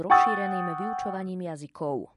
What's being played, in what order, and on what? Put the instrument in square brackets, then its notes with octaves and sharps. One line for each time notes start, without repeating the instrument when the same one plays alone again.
[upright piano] F#5 G5 C#6 D#6 E6 A6